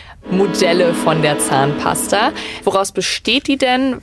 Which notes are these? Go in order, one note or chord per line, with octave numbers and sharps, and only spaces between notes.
G#3 B3 C#4 D#4 E4 A4